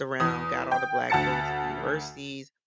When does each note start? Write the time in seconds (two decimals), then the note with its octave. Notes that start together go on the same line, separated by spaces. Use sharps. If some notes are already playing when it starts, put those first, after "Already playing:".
0.20 E2 D#6
0.72 G5
1.10 D2 F#5 A5 A6 C#7